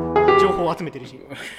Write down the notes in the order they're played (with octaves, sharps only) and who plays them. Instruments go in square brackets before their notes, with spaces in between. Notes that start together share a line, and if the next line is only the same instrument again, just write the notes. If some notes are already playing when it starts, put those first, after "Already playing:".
Already playing: [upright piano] E2 E3
G#4
G4